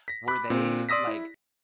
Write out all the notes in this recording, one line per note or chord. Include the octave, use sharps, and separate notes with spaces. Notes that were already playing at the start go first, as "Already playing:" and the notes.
A#6 B6
B5 D6 F#6 B6
A#2 C4
D5 C6 D#6 E6 A#6 B6
E4